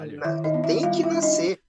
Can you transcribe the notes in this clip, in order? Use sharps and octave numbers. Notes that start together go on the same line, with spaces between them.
D#3 E4 E5
D#4 D#5
B3
E4 E5
G3 F4 F5
E4 E5
D4
D#4 D#5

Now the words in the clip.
na- tem que nascer.